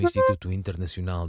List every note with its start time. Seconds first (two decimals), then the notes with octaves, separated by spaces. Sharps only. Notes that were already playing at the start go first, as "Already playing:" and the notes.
0.02 F4
0.16 C5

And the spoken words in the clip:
Instituto Internacional